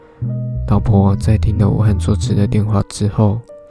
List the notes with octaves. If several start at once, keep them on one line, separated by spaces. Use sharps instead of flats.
B2 G#3
B1
B2 G#3
E2
B2 B3
E2
B2 B3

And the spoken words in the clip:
老婆在听了我和作词的电话之后，